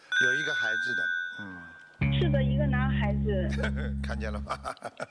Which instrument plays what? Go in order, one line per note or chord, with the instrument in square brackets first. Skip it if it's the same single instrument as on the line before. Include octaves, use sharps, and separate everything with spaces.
[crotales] F#6 G6
[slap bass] C#2 C#3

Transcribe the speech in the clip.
有一个孩子的，嗯，是的，一个男孩子。看见了吗？